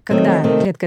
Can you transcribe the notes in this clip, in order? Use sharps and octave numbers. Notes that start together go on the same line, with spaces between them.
D#3 F#3 A3 C4
C3 D#3 A3 C4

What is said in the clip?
когда клетка